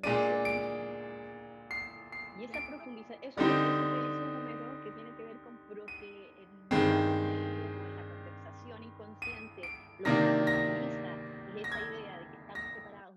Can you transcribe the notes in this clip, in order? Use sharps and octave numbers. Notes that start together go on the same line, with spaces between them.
A#2 G#3 D4 D#7
D7
C7
C7
D7
D3 G3 C4 D#4
D#7
G2 D#3 G#3 C4
D#7
D7
C3 D#3 A#3 D4 A#6
A#6
A#6
G#6
A#6